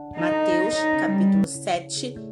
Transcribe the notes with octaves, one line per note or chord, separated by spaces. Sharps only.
D#4
D#4
G3